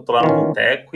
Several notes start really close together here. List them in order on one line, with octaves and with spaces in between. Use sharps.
E3 D#3 F4 C#4